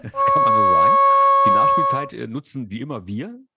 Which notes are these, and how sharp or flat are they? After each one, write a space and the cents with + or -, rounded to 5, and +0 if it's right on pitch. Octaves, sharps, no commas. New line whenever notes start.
C#5 -10